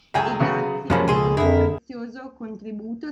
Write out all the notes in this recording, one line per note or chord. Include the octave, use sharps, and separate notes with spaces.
C#2 F#3 G#4 A4 G5 G#5
C#3 B3 F#4
F#2 C3 E3 F3 G#3 A#3 C#4 B5
C#2 B2 G#4 A4 G#5 C6
F2 D3 E4 G#4 A#4 E5